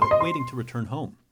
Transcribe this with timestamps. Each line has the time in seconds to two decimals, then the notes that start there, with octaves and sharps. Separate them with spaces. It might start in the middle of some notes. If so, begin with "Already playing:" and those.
0.02 C6
0.11 D#5
0.20 C6